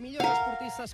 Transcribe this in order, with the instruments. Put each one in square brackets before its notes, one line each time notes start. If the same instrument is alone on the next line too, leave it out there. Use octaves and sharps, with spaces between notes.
[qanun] A#4 F5 [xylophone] F#5